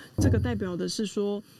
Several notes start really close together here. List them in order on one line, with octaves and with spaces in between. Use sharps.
G#2 F2 B2